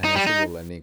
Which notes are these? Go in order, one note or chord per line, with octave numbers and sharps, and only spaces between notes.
D#4
G3
D#4